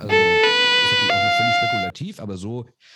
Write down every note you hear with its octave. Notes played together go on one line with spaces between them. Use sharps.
A4
B4
F5